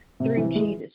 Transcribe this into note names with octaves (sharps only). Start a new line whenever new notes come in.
C3
E3
G#3